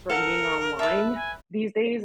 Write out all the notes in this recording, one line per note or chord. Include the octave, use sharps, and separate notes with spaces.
A4 A#4 F5 F#5 C#7
B4 E5 A5
G#5